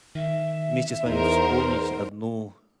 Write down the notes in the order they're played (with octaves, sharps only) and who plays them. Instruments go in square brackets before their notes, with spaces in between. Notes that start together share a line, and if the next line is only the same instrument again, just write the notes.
[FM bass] D#3 [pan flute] E5
[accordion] E2 [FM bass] D#4 [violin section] A#4 C5